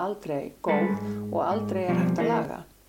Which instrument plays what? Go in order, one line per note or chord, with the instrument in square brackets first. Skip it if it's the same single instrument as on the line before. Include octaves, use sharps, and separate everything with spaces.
[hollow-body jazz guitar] G3 G#3 A4 B4
G#2
G#2
F2 B2 F3 G3
E3 A#3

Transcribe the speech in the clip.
aldrei góð og aldrei er hægt að laga.